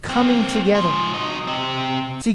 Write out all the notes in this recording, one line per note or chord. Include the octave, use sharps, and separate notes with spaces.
A#3 C4
G#2 F3
F#3 D#5
C3 C4